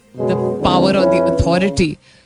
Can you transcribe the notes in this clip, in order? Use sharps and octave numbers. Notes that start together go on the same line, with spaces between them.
F#2 B2 F#3 G#3
E2 D3 G#3 C4
F2 C#4 E4 B4
C#3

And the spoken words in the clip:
the power or the authority